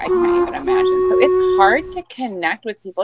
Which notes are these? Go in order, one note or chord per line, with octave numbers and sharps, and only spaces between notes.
F#4
F4
F#4